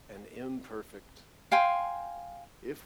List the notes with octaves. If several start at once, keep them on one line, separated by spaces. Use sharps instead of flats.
F5 G5 G#5 C6